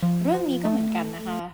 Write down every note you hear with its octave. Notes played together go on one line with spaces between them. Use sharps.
F3
F3
A3